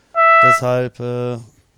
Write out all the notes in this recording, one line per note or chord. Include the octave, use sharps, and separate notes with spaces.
E5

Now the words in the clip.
Deshalb äh,